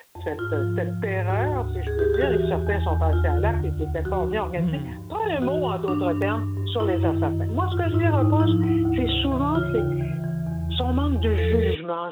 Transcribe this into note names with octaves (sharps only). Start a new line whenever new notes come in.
F2
G#2 F4
F3
F3
G#2
D2 F#4
D2
D2
G#4
D2 G4
G4
E3 F#4
E2
E2
E2
D2 F4
D3
D2
D2
F3 F#4
D#2
F3
D#2
G2
E3
E3 F#4
G2
G2 D4
G2
G2
G2
F#2 E4
D#3
F#2
F#2
G#2 F4
G#2 E4
G#2 D#4
F3 E4
D2 E4
D2
C3
E3
C#3 F4
D#2
E3
E3
E2
E2
E2
E2
F3 A4
A#4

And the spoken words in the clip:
cette, cette terreur, si je peux dire, et certains sont passés à l'acte et c'était fort bien organisé. Hmm. Pas un mot, en d'autres termes, sur les assassins. Moi, ce que je lui reproche, c'est souvent, c'est son manque de jugement.